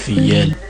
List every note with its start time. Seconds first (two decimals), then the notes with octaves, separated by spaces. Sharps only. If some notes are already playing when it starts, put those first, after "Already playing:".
0.17 D#3 C4
0.31 D#3